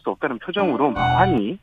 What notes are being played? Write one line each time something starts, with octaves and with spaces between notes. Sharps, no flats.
D4
E1 F4 F#5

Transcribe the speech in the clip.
수 없다는 표정으로 멍하니